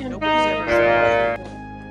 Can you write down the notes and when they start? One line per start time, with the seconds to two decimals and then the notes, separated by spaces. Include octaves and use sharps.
0.22 D#4
0.68 A#2